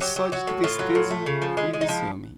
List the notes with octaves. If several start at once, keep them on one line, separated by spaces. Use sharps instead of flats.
F#3 G4
F#3
F#3 F#4
A2
A2 F4
F#3
A2
A3
C#3
F3
G#3
G#3
D#4
F3 E4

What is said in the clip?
só de tristeza. Vive esse homem.